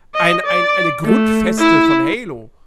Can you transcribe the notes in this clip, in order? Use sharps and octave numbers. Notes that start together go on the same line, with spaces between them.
D#5
D5
A3
E4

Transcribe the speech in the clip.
ein, ein, eine Grundfeste von Halo.